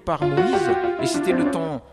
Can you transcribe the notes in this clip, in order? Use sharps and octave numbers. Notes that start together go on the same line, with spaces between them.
F4
F#4
G4
F#4
F4
E4
D4
C4
D4
C#4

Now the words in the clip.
par Moïse, et c'était le temps